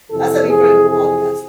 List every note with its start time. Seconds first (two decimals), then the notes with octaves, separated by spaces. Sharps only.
0.10 F2 C3 E3 A4
0.50 G#4
0.90 G#4